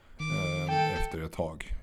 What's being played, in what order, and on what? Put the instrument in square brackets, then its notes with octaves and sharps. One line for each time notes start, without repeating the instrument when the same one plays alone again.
[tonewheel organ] D#3 [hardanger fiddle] D6
[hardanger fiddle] A4 [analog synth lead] G5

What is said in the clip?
eh, efter ett tag.